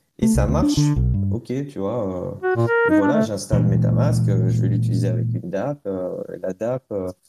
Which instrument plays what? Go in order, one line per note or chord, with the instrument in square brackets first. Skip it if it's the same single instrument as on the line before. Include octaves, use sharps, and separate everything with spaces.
[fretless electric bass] A3
C2
D2
D4
D3
B1
G2
[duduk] F#4
A#2
A#4
D#4
D4
A3
[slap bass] A#2 E3 G#3 A#3